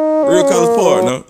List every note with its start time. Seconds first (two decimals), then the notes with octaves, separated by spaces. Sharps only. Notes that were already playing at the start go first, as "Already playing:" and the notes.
Already playing: D#4
0.23 C#4
0.33 D#4
0.42 C#4
0.54 A#3
0.82 F#3